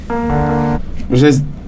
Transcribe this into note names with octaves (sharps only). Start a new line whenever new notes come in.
A#3
D3
A#3